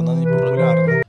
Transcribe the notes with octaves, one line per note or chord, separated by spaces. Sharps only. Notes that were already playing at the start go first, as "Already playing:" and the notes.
Already playing: E3
C3 B4
E3 C5
C3 A#4